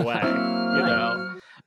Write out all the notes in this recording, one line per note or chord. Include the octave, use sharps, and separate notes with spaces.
F#3 A#3 C4 E4 F6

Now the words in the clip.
away. you Right. know.